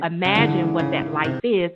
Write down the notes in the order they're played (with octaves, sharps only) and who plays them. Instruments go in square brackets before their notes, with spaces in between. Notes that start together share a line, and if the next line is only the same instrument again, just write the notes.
[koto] C#3
[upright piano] G#2 E3 G#3 [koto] D3
[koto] C#3
C3